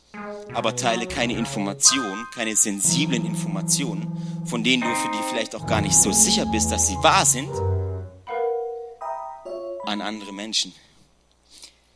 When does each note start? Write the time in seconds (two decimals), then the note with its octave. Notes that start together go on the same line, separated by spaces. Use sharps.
0.14 G#3
0.49 B2
0.83 F#3
1.09 C2
1.34 C#3
1.85 C6 D#6 G6
2.84 E3 F#3
4.82 C4 D#4
5.58 B1 F2 D#3 G#5
6.04 G#3 A3
6.43 E2
6.94 C#3 C6
7.46 F#2 F#3 G4 A#4 B4
8.27 A#4 B4 F5 F#5 B5
9.01 E5 G5 A#5 B5 D#6
9.45 F4 C#5 E5
9.80 G#3 B5